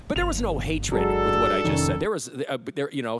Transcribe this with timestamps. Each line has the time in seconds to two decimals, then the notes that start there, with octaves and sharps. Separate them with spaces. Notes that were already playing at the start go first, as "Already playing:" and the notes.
0.16 G1 F7
0.92 F#3 G#3 D4 A4
1.64 F2 C3 D#3 F3 C#4